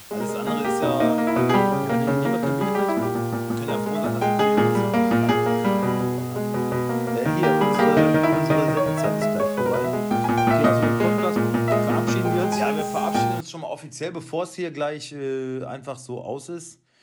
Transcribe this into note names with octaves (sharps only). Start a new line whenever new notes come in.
G#3
A#4
G#3
A#3 G#4
A#3 G4
B2 D#4
A#3 D#4
A#3
E4
B2
G#4
G3 G4
C#3
A#3
C#3
A#3
C#3
G3 G#4
G3 G4
E4
A#2
G4
A#2
A#2
A#2
G#3 A#4
G#3
E5
A#2
G#3 G5
G#3 G#4
A#2 G#4
G3
A#3
A#2
A#2 G#4
A#3
G3
B2
B2
B2
G#3
B2
B2
A#3
A#3
D#3
A#3 G4
G3 G#4
G#4
A#3 G4
D#3 D#4
D#3
E4
D#3
D#3 D#5
D#3
C#5
D#3
E5
G#3 D#5
G#3 E5
G#3 C#5
B2 B4
A#4
B2 B4
E5
G#3
A#2 G5
A#2 G#5
G5
A#2 E5
A#2 D#5
A#2
G#3
G#3
A#2
A#2
E5
G#3 D#5
A#2
A#2
G#3 G5
G#3 G5
G#5
G#3
G#3 G5
G#3 G5
A#2 G5